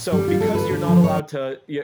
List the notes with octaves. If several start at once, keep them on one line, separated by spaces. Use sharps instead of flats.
G3
F4
A4
B4
D3
F3
C#5